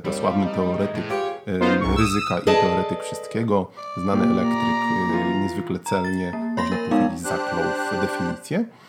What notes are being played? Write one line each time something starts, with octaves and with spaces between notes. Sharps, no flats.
D#2 G3 A3 C4 D4
F4
D#4
E3 G#3 A3
A2
F4 G4 G#4 B4 C#5
B3 D#4 F4 C5
C2 G#2 C#6
D#6 E6
G#4 A4 B4 D5 D#5 A5
D5
A#2 A#3 G4
A#5
E3 F4
A#5
A6
A#3
C#5 B5 C6 A#6
A#4
G#3 B3 D#4 F5
D4 G4 C5 F#6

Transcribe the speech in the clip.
To sławny teoretyk ryzyka i teoretyk wszystkiego, znany elektryk, y, niezwykle celnie, można powiedzieć, zaklął w definicję.